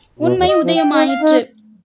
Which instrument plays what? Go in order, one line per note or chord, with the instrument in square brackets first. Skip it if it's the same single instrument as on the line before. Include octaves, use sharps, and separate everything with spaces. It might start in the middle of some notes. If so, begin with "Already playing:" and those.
[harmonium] B2
E2
D#5
F3
G5
D#4
F5
D#4